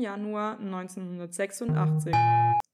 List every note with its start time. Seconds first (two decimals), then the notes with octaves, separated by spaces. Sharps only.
1.69 D#3
2.13 A#2 G#5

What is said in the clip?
Januar 1986.